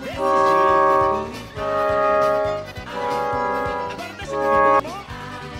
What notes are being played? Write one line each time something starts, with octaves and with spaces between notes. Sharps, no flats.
D#4 G4 C#5
C#4 G#4 D#5
G3 C#4 G#4 B4
D#4 G#4 C#5